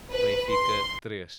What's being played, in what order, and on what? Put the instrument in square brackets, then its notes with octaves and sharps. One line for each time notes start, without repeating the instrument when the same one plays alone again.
[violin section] B4
C6